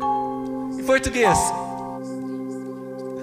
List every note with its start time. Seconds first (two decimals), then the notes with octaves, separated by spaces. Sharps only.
0.01 G#5 C#6
1.22 F5 G5 A5 A#5 C#6 D6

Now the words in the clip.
Em português.